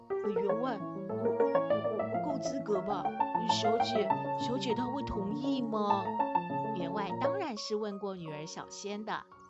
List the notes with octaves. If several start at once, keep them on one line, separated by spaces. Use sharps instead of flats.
G4
A4
A#4
E3 C#5
C#4
E3
G3
A2 A4
A#3 A#4
C#4 A#4
E3 C#5
A2 D5
A#3 D5
A2 E5
F3 F5
E3 E5
C#4 E5
E3
G3 E5
D3 G5
A3 G5
C#4 A5
F3 A5
A2 A5
A#3 F5
A2 G5
G3 E5
C#3 A5
C#4
C#3
G3
A#2 A#5
A3
A#2
F3
D3
C#4
D3
A3
A2 A5
A3 A#5
C#4 A5
F3 A5
C#3
A3
C#4
F3
A#2 A#5
C#4 C#5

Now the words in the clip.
呃，员外，我我我不够资格吧？小姐，小姐，她会同意吗？员外当然是问过女儿小仙的。